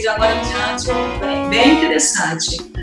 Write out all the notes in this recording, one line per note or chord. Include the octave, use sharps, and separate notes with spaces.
A#3 B3 D#4 F#4
B3
A#3 B3 C#4 F4 B4
C#4
D#4 A#4 D#5 F#5